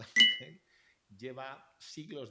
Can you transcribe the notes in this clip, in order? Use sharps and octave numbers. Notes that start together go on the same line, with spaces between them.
B6 C7 F#7